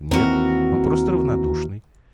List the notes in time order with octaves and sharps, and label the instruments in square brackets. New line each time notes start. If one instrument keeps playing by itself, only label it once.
[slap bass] D#2 E3 [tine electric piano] C4 [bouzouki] F#4 A#4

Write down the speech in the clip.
Нет, он просто равнодушный.